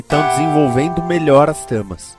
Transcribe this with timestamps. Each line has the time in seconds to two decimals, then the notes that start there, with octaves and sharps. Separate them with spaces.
0.10 E4 G4 F#5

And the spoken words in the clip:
estão desenvolvendo melhor as tramas.